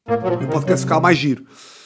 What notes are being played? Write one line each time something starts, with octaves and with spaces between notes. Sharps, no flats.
A2 A#3
F#3
A#2 F3
C3
D#3
C#3
C3 F#3
A2